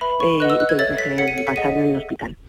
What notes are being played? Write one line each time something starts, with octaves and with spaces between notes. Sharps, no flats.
B4 E5 B5
C#6
B4 D#5 F#5 F#6
E6
F#6
G#6
A4 C#5 E5 A6
B6
A4 C#5 F#5 C#7
D#7
C#7
B6
G#4 D#5 F#5 D#7
A4 E5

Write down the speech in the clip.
eh, y que les dejen pasar en el hospital.